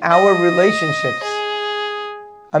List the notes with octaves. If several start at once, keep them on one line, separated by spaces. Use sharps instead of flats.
D#5
G#4